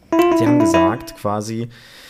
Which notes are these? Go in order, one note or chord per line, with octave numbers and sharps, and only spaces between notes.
E4
F4
E4
D4
E4
E4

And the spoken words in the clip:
sie haben gesagt, quasi,